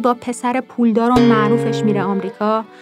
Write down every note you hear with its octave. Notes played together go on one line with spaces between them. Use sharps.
C#3 A#3